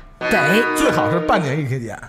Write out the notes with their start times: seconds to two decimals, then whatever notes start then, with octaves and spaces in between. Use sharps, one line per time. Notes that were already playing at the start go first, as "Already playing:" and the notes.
0.21 B2 D#4 A#4